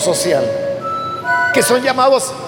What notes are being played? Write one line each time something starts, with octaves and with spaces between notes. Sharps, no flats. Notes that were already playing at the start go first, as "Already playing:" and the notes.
C#5
E6
F5 B5 F#6
C#5 D5 B5